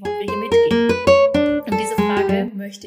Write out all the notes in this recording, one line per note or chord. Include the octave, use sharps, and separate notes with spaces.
G#4
C5
A#4
A#3
B4
C#5
D4
A4
G#3
G4
G3